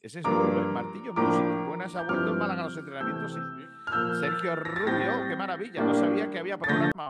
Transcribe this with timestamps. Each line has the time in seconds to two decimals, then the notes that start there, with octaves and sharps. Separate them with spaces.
0.24 G2 F3 A#3 D4 A#5 D6
1.16 A2 F3 A#3 D4 A#5 D6
1.99 G6
2.09 G2 F3 C4 E4 D6 F6
3.00 C3 E3 A3 E6 G6
3.87 F6
3.92 A#2 F3 A#3 E6 G6
4.23 F6 A6
4.65 A#6
4.76 A6
4.85 A2 G3 C4 G6 A#6
5.77 A2 G3 A#3 D4
6.64 A6
6.69 D3 F3 A3 G6 A#6